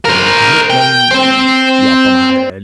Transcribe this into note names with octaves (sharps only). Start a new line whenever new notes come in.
A#4 C5
G5
C4 C5